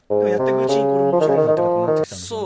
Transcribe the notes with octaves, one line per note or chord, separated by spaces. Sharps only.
G#2
C3
C#3
F3
D#3
C#3
D#3
D#3
F3
D#3